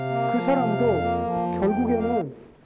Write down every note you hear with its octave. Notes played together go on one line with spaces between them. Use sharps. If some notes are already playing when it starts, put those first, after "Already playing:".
Already playing: C3 F5
A#3
F3
C3
F2
A#3
F3
F2
F2 G5
A#3 G5
F5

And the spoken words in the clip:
그 사람도 결국에는